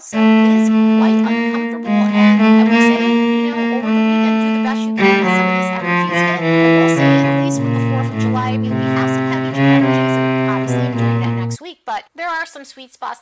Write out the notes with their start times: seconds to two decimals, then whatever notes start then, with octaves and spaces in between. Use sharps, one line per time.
0.14 A3
0.71 A3
1.28 A#3
1.85 G#3
2.14 G#3
2.41 A3
2.70 A#3
2.99 A#3
3.56 A#3
3.84 A3
4.99 G3
5.27 F#3
5.84 F3
6.13 F3
6.41 E3
6.99 C#3
7.56 A#2
8.13 A2
8.69 C3
9.55 C#3
9.84 C3
10.69 B2
10.97 A#2